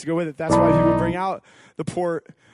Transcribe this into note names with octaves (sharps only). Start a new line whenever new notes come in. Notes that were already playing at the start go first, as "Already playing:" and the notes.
B1 E3 D#4 D5 A5 B5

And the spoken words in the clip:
to go with it. That's why people bring out the port